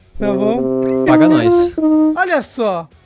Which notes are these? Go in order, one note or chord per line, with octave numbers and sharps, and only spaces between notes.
C3
C3
D#4
F4
D#4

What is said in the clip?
Tá bom? Paga nós. Olha só.